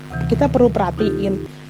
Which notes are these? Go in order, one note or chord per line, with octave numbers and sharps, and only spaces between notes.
D2 C3 E3
D#4 F4 G4 A4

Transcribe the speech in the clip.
kita perlu perhatiin